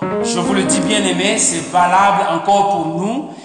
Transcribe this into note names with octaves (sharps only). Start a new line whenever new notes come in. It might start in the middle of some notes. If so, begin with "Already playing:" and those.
F#3
G#3
A#3
C4
D#4
C#4